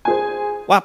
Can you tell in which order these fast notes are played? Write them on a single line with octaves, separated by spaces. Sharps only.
G#5 G#4 C5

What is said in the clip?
Wah